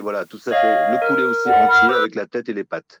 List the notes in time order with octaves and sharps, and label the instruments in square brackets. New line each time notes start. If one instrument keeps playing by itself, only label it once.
[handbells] C#5 D#5 F5
A#4
[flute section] A4 D5 F#5
F#5 B5 F6
[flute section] B4 E6 [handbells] C5 D6